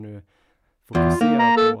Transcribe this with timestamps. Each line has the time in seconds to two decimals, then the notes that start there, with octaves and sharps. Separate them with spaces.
0.95 E2 F4
1.21 A#3 D#4
1.39 A#5
1.57 A4